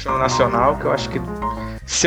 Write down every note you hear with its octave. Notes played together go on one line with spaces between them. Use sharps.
C2 C6 D6
B2
A#5 C6
G3
C2
C2
B2
A2
F3
G#3
A2 A#5 C6
A2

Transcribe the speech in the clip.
filme nacional, que eu acho que se